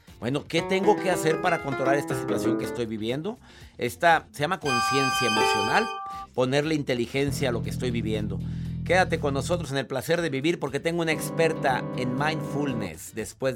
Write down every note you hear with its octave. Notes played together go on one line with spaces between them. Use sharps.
F#3
E3
G4
G3
G#4
F5
F4
E3
C3
G#2
A2
D4
G5 D6 G6 D#7
G4 A4
E1 C3
D3 D#3 G3 C4 B4 C#5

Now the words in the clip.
bueno, ¿qué tengo que hacer para controlar esta situación que estoy viviendo? Esta se llama conciencia emocional, ponerle inteligencia a lo que estoy viviendo. Quédate con nosotros en el placer de vivir porque tengo una experta en mindfulness después